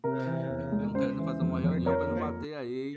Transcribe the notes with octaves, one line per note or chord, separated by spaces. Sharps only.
C3 A#4
E3
E2
G#3
C#3 C5
E3
F2
F2
F3 A#4 C#5
A#3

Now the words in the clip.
É. Estão querendo fazer uma reunião para me bater aí.